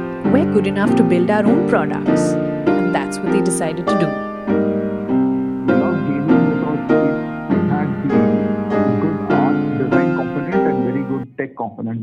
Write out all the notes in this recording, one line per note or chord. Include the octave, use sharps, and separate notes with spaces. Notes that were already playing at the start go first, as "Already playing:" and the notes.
Already playing: F3 C4 G4 C5
G2 D3 G3
A#2 F3 C4 G4
D3 G3 A#3 D4
D3 F3 A#3 D#4
G3 D4 F4 A#4
F3 C4 G4 A#4
G#3 D#4 G4 D5
G#2 G3 A#3 D#4 A#4
C3 G3 C4
G#2 G3 C4 F4 C5
C3 F3 A#3 D4 F4
D#3 A#3 F4 A#4 D#5
G2 F3 G#3
G#2 G3 A#3 D#4 G#4
G#2 G3 D4 G#4 D#5
D3 G#3 C4 F4
F3 C4 F4 C5
G3 C4 G4 A#4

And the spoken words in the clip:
we're good enough to build our own products. And that's what they decided to do. We love gaming because it, it has the good art design component and very good tech component.